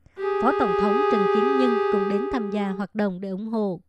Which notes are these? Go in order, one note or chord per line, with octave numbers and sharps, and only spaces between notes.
G4 G#4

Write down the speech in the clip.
Phó Tổng thống Trần Kiến Nhân cũng đến tham gia hoạt động để ủng hộ,